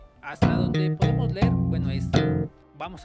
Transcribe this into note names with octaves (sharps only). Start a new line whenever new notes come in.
D1 A#1 F2
D#3
B1 D#3
B1 F2
F1 F#2 A#2 D#3